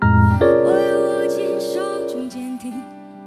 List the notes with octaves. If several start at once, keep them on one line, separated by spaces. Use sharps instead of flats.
F2 A2 G#3 A#5 F6
C#4 F4 G#4 A#4 C#5 D5